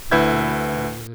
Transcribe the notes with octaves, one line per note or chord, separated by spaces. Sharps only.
D2 E4 B4 E5 G6 G#6